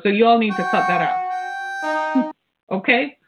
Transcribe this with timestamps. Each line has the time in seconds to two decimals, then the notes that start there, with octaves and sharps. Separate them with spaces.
0.50 F#4 G5 C#6
1.29 G5
1.83 D#4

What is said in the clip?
So, you all need to cut that out. Okay?